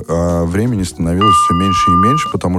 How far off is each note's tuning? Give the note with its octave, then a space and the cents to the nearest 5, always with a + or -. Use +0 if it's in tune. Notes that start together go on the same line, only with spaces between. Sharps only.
D6 +35